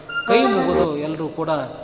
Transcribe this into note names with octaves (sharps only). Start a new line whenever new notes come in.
F6
A#3
G4
C4
D#2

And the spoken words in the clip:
ಕೈ ಮುಗಿದು ಎಲ್ಲರೂ ಕೂಡ